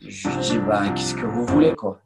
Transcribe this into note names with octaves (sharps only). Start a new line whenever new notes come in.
C2 C3 F3 D4
C4
D4
C2 C3 F3
A1 A2 F3 C4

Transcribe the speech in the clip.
Je lui dis bah, Qu'est-ce que vous voulez quoi?